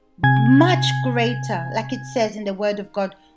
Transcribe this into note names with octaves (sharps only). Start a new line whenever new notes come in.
C3 G#5 G#6